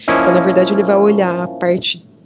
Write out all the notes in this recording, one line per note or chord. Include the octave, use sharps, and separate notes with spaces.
F3 A#3 C#4 E4 D#5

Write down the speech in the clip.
Então, na verdade, ele vai olhar a parte